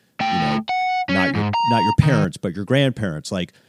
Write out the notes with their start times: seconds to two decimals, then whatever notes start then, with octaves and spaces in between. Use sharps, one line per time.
0.20 A3 G5
0.69 F#5
1.09 C#4
1.35 G#2
1.54 A#5
2.03 D#3